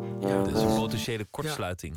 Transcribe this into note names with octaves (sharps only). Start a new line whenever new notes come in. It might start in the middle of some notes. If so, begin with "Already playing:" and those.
Already playing: A#2 G3 A#3
G2
A2 D3 A3 D4